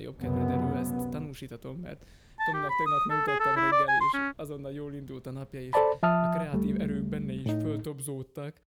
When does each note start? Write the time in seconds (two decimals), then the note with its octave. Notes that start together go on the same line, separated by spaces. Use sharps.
0.19 C#2 F#2 C3 B3
2.40 A5
2.54 G4
2.69 B5
2.86 D#6
3.10 A4
3.27 G#4
3.40 A4
3.57 E4
3.72 D5
3.88 G#5
4.01 C6
4.13 C#4
5.73 A4 C5 D5 A5 B5
6.03 F3 E5 A5 D#6 F6
6.53 D2 G3 A3
7.46 A2 D#4